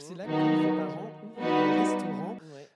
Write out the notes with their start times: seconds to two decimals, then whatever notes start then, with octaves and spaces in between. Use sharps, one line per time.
0.25 D#3 F#3 B3 D#4 F#4
1.38 G3 B3 D#4 F#4 B4